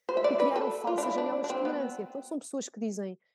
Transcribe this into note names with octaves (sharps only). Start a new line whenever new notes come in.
C5
E5
D5
B4
A4
F4
D4
E4
D4
D4
C4
B3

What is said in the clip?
que criaram falsas janelas de tolerância. Então são pessoas que dizem,